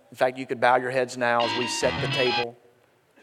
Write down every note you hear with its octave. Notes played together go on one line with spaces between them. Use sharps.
E4 A#5
A#5
E2
C#3
E4
G4 G#5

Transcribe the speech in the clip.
In fact, you could bow your heads now as we set the table